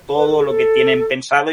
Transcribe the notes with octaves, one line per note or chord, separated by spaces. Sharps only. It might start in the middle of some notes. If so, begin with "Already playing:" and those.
B4
A4
G#4
A4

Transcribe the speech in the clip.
todo lo que tienen pensado